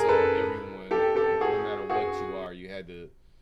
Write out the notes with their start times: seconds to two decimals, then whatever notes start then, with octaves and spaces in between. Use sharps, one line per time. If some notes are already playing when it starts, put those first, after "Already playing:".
Already playing: G#4 A#4
0.08 A4 B4
0.91 G4 A4
1.16 G4 A4
1.41 F#4 G#4
1.90 F#4 G#4